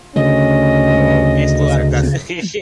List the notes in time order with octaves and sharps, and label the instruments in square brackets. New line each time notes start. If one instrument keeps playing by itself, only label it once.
[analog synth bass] D2 [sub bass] C#3 [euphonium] C#4 [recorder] D#5